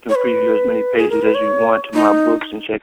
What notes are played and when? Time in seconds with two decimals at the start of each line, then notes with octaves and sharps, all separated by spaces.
0.09 C#5
0.15 B4
0.98 G#4
1.10 A#4
1.22 B4
1.34 C#5
1.94 D#4